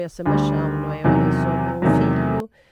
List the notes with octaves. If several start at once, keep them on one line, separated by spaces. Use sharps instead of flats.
D2 D3 G3
E2 C3 D#3 F#3
E2 C3 D#3 F#3